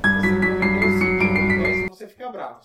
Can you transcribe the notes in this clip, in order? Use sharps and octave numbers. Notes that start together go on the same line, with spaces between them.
G2 G#6
F#3 B6
F#3 B6
G2 C7
F#3 C7
F#3 C#7
G2 D7
C7
F#3
B6
F#3 C7